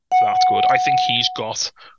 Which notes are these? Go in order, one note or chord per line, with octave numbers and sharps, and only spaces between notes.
F#5